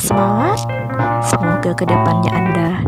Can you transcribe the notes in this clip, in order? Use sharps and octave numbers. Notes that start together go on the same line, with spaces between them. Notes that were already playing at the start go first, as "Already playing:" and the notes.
A#2 D5
C5
C5
C4
A#2 D4
D4
A2 F#4
F#4
G4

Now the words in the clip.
semangat. Semoga ke depannya Anda